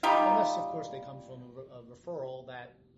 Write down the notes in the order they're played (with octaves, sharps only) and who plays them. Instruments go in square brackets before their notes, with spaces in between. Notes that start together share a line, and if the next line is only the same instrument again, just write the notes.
[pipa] G3 D#4 F4